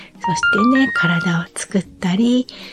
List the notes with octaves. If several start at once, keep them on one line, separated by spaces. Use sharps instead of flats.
A#5
F6
D6
A#6
F6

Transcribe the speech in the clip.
そしてね、体を作ったり、